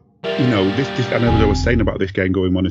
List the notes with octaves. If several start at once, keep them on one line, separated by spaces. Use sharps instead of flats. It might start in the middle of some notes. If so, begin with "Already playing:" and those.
G3 F4 A#4 E5
E1 D2 C4 G#5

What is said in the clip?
you know, this, this, and as I was saying about this game going one or